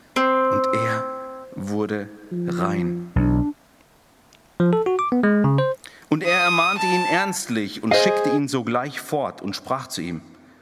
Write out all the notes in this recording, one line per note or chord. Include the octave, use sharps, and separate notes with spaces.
C4 C5
F3
B1 E2 D4
F3
A4
F#4
D6
B3
G#3
C#3
C5
D#6
A5
G#4 C5 D#5 F5